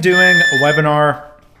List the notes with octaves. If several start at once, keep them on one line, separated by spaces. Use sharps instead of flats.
A6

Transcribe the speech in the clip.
doing a webinar